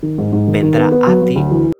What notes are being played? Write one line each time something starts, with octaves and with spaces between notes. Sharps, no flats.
D#3
G#2
G#2
D#3
D#3
B3
B3
F#3
F#3
D2
E3